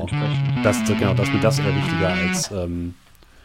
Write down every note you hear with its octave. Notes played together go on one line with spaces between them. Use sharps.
D3
C#3
C#3
B2
A2
B2
C#3
C#3
D3
C#3
F#3
E3
F#3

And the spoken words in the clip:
Entsprechend. Das, genau, das ist mir das eher wichtiger als, ähm,